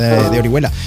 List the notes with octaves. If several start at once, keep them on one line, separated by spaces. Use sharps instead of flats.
D#3
C3
E3